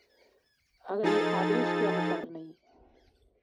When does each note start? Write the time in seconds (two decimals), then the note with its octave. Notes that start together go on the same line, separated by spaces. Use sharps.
1.03 F3 D#4 G#4 A4 A6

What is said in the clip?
अगर ये आदेश के अनुसार नहीं